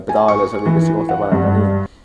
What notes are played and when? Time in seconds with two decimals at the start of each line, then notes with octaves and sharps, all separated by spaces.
0.09 G#5
0.28 C#6
0.66 E3
1.09 F#5
1.32 G2